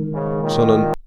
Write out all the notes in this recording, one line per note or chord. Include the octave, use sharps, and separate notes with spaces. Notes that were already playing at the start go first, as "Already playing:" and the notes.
Already playing: D#3 G#3 D#4 A#4
G#2 C#3
A#2 D#3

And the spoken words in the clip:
sondern